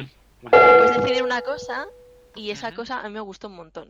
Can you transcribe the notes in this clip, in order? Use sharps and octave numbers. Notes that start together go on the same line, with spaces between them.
B4 F#5 G#5